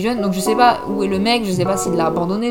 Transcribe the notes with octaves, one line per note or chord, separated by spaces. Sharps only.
F#4 G4 D#5
C#4 F4 G#4 F#5 B5 C#6
C#4 A4 A#4
B2 D3 F#3
F#4 A#4 F#5 C#6 E6
A#3 E4 F#4 A4 B4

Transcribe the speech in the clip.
jeunes donc je sais pas où est le mec je sais pas s'il l'a abandonné